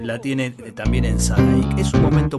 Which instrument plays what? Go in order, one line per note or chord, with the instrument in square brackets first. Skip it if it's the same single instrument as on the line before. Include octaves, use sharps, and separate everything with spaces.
[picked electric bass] A#1
D#2 B2 G3 C4
C#2
F#1 C2 A2 C3
C#2 D3 D#3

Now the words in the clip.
la tiene también en Sadaik. Es un momento